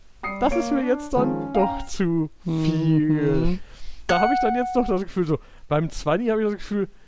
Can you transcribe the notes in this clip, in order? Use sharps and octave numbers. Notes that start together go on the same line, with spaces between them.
G3 D#6 C7 C#7
A#3 C#5 D7
D4
D#3 F3 G#3 C#4
F5 G5 A#5
F#5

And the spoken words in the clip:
das ist mir jetzt dann doch zu viel. Mhm. Da habe ich dann jetzt doch das Gefühl, so, beim 20 habe ich das Gefühl,